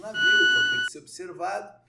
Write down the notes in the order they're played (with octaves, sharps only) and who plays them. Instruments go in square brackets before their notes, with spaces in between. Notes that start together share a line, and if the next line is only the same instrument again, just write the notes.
[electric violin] F#6